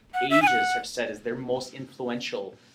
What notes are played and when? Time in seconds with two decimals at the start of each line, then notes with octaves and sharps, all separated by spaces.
0.14 F#5
0.30 E5
0.42 G#5
0.47 F#5